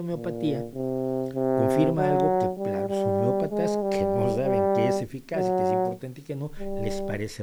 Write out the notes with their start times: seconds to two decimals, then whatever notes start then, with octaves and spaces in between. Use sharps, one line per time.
0.12 A#2
0.74 C3
1.35 C3
1.97 F#3
2.59 G3
2.89 G3
3.51 G#3
3.82 G3
4.44 G3
5.36 F#3
6.59 G3